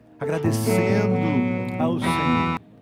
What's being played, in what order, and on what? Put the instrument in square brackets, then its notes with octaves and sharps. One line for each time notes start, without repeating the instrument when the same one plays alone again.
[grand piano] A4
A2
[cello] F#3 [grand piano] A3
[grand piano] A2
[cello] F#3 [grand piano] B3
[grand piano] B2
B3
B2
[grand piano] E2 [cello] E3
[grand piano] E2